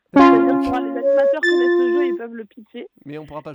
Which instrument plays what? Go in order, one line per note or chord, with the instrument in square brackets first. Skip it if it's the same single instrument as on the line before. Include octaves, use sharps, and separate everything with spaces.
[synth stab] C#4 F4
[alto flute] C#5
[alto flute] F4 [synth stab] A6